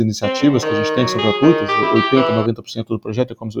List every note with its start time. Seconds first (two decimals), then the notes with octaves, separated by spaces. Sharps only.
0.23 C4
0.40 D3
0.62 D#3
0.96 F#3
1.18 G#4
1.43 D#3
1.69 G4
1.82 E4
1.96 G4
2.16 E3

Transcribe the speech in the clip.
iniciativas que a gente tem, que são gratuitas, 80%, 90% do projeto é como se